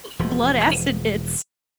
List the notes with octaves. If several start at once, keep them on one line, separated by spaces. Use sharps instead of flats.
E1 F3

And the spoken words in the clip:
blood I- acid hits.